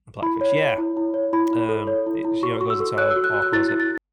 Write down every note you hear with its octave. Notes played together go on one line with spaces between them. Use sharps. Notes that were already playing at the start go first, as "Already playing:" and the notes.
E4 B5
C#5
C#5
E4
E4
C#5
E4 B5
E4
A4
C#5
E4
E4
F#4 C#6
F#4 C#6
E6
A4
C#5 F#6
E6
F#4
F#6
F#4
F#6
E4 A6
E4
A6